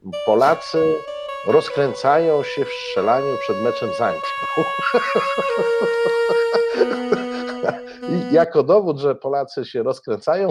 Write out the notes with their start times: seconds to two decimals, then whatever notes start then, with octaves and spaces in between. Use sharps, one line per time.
0.13 D5
0.44 C#5
0.76 C#5
1.08 D5
1.28 C#5
1.49 C#5
1.70 B4
1.78 C#5
1.86 B4
2.97 C#5
4.24 C#5
5.49 A#4
6.75 B3
8.02 B3